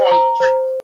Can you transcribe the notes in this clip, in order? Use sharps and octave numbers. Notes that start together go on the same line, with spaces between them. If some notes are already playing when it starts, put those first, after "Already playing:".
Already playing: C5
A#5
C5